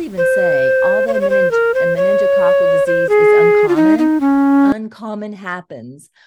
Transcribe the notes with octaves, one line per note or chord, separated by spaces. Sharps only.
C5
C#5
C5
C#5
C5
A#4
C5
C#5
C5
G#4
F4
D#4
D#4
C#4